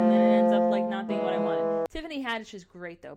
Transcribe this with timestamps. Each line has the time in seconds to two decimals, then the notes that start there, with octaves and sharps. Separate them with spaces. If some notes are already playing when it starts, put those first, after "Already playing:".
Already playing: F3 A3
1.09 E3 G#3
1.38 G#3